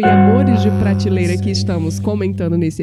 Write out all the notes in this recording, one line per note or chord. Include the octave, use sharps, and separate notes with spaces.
G2 F#4 C5 F#5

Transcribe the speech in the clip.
e amores de Ah, prateleira isso que aí estamos estamos comentando nesse